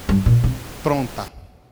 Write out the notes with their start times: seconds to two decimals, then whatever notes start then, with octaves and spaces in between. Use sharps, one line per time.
0.09 G2
0.26 A#2
0.44 C3